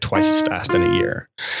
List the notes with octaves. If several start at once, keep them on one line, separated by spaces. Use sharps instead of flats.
D#4
F4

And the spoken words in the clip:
twice as fast in a year?